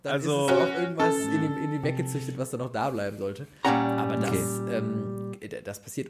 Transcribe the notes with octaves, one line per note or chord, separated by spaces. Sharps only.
C#4 F#4
C#4 A4
C3
A#2 F#3 G3 C#4 F#5 A#5